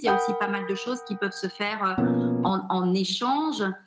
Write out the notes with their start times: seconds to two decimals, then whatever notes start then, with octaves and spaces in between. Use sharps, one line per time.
0.06 A#4 F#5 G5 B5 D#6 G6
1.98 B2 F3 A#3 B3 C#4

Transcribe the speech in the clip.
Il y a aussi pas mal de choses qui peuvent se faire en échange.